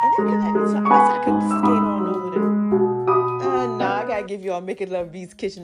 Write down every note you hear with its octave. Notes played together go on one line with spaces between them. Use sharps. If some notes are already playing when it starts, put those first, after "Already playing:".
Already playing: A#5
G#3
G#3
C#6
B3 G#5 B5
G#2
E6
G#2 B5 D#6
F#3
G#3
B2
B2 B5 D#6
B2
B3